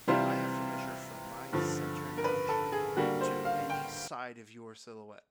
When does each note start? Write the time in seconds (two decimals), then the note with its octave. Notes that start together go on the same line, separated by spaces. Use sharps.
0.07 C3 E3 G3 C4 F4 C5
1.53 G2 D3 F3
2.18 A#4
2.24 B4
2.49 A4
2.72 G#4
2.97 D3 G3 A#3 F#4
3.21 C5
3.45 F5
3.70 G5